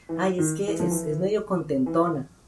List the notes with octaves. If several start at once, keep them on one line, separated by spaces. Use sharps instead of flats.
E3
D#3
E3
F3
E3
E3